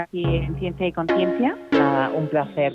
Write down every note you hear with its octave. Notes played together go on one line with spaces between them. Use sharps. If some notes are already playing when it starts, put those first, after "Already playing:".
B1 C#3
C#4 F4 D#5
C#4 E4 A4 C5 C#5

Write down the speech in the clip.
aquí en Ciencia y Conciencia. Nada, un placer,